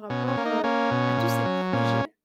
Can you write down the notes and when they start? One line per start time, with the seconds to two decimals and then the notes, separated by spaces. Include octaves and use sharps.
0.10 B2 C#4
0.28 C#4
0.37 A#3
0.45 D#4
0.64 A#3 C#4
0.91 B2
1.18 A#2
1.46 F#3
1.73 A#2 C#4